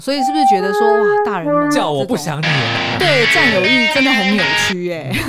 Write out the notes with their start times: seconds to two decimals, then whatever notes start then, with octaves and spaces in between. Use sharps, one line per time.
0.18 G5
0.58 G#4
1.43 D4
2.44 F2 A#2
3.01 D3
3.23 A3 C#4
3.64 D#4
3.96 C4
4.39 G#3 A#4